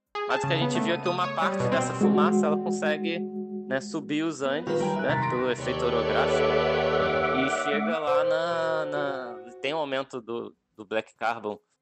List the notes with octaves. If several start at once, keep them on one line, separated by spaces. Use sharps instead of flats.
G#4
A5
C#3
B3
A3
D#7
D#6
C#5
G3
B2
C4
G#3 F#4
B3
D#3 F#3 G3 F4 F#4 B4
F#3 G3 A#4 G5 G#5
E5 F#6
C3 D#3 A#5 A6 B6
C6 A#6 D7
D#2 A4 B4 C#5 D5 G5
E5 F#5 D6
C5
F#3
F#4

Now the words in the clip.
mas o que a gente viu é que uma parte dessa fumaça ela consegue né, subir os Andes, né, pelo efeito orográfico, Uhum. e chega lá na, na- tem um aumento do, do black carbon